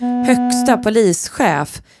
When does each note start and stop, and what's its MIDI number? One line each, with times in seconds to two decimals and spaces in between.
0.02 0.90 59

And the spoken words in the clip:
högsta polischef